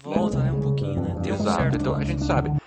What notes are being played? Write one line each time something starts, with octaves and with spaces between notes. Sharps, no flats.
G#3
C2
C#3
G2
F2
G2
G#3
C2
D4
C#2
D4
D3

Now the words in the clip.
volta, né, um pouquinho, né? Tem um Exato, certo... então a gente sabe.